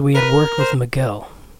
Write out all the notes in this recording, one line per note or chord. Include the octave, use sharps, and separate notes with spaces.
A#4 B4
C5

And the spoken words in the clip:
we had worked with Miguel,